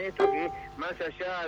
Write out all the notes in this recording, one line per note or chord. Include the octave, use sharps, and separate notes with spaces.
G4 G#4 G5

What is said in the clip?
esto, que más allá